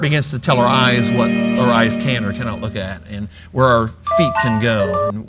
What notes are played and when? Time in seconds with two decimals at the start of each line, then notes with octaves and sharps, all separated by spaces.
0.46 A#2 G3 D#5
4.07 E5 D6
4.35 A5 C6 F#6 A#6 F7
4.80 G#4 D5
4.94 D6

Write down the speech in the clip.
begins to tell our eyes what our eyes can or cannot look at, and where our feet can go, and